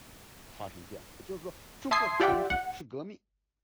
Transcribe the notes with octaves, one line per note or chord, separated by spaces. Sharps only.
E5 A5 C6 D#6 G#6 C7
F4 G4 D5 E5 F#5 G5
F#5